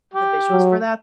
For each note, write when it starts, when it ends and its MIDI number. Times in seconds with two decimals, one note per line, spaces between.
0.14 0.66 67
0.50 0.75 54